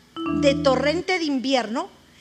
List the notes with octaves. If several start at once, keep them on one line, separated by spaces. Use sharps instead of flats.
E4
E2 E3 D4